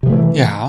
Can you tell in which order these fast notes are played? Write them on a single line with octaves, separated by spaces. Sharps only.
C3 F3 A3 E3